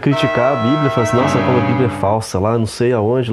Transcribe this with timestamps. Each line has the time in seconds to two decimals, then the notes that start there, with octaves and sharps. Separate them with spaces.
0.12 D#3 E5
1.16 G2 C#3 G3